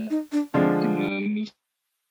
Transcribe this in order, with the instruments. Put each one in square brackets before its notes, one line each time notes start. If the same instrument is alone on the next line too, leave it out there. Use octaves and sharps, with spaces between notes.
[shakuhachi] D#4
D4
[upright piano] D3 F3 G#3 D4 F4 [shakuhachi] C4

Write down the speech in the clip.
ekonomiese